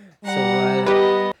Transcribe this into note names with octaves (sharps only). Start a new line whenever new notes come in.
G3 F#5 A#5
B3 G4 B4 D#5